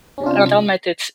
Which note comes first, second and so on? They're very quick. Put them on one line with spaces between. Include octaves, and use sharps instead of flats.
C#4 C3 D4 F4